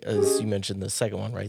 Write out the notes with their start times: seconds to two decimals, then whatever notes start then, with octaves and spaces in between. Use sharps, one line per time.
0.15 G#4
0.18 G4
0.21 C#4
0.24 D#5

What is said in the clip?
As you mentioned, the second one, right?